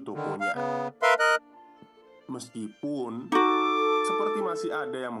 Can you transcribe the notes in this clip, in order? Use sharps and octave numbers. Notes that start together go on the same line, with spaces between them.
D3 D#3
F5
C#3 B3
A#4 B4 E5 F5 C6
A#4 D#5 F#6
D#4 F#4 A4 D6